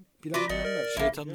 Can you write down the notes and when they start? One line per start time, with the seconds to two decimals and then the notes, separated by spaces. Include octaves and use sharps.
0.34 F4 F#4 B4 D5 A#5 D6
0.49 G#1 D#4 D5
0.65 A#4 D5
0.97 A#1 A#3 E4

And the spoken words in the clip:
planlayanlar. Şeytanlar.